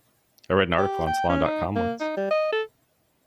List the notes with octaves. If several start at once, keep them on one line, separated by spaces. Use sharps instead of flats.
G4
G5
C#4
D#4
A#3
D#4
G3
D#5
A4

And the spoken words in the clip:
I read an article on salon.com once.